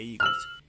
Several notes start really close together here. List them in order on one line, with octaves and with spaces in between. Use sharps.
F6 E6 F#7